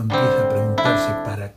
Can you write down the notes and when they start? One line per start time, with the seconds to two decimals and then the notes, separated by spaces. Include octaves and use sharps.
0.10 D3 G3 C4
0.78 E4
0.85 D4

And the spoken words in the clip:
empieza a preguntarse, ¿para